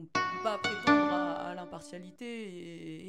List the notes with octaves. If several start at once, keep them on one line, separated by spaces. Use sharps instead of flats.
F#4
F#5
D4